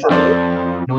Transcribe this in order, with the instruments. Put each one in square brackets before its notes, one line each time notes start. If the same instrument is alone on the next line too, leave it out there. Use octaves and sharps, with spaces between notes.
[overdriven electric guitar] F2 [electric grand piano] A4 C5 D5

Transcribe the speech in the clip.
para. Não